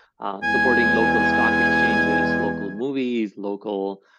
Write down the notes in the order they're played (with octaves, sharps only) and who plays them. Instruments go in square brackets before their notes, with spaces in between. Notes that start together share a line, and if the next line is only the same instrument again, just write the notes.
[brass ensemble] E2 C3 G#3 [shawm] G#5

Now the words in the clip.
uh, supporting local stock exchanges, local movies, local,